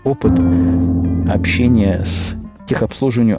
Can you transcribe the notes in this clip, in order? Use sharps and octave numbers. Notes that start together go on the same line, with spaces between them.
A1 F2 C4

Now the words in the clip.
опыт общения с техобслуживанием